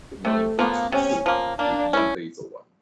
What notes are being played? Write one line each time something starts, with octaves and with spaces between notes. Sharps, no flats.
C3 A3
F3 A#3 B3
C3 C#4
F3 A#3
A#3 D4
C#4 E4